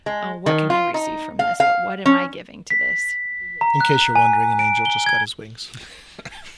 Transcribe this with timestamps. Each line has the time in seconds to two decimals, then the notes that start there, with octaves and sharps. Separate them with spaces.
0.06 G#3
0.46 D#3
0.70 F4
0.94 D#4
1.39 F5
1.60 F5
2.06 C#4
2.70 B6
3.61 A#5
3.81 F#6
4.16 G#5
4.59 D7
4.86 G7
5.06 G#6